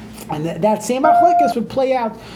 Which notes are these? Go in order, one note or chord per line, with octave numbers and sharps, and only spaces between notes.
F5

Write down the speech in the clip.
And that, that same achlekes would play out